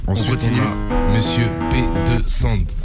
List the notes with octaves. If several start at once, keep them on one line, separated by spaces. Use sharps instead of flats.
D#3
G#2
E2 B3
E3
E2
E3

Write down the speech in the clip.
Ensuite, continue. on a monsieur B2 Sand.